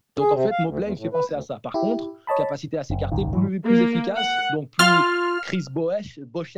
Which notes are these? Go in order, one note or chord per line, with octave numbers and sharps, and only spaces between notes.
G#4
C3
F5
D2
E2
A2
B4
D2
E4 G4
C#5 D#5 A5 B5
F#1
D#1 G#1 C#2 D#3
G#2 E3 F#3
A#3
F#5
F4 F6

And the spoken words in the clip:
Donc en fait, Mobley, il fait penser à ça. Par contre, capacité à s'écarter, plus, plus efficace, donc plus Chris Boesch,